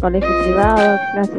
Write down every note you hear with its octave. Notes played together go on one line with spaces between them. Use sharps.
F4 D#5
G5